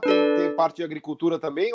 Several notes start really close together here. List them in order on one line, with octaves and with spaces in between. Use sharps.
B4 D4 A4 D5